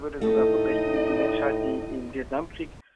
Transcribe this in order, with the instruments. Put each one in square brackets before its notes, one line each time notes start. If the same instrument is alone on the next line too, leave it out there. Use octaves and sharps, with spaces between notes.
[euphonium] A2 [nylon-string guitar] A3 A4 [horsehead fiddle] D#4 D#5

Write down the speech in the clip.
würde, sogar Verbrechen gegen die Menschheit, die im Vietnamkrieg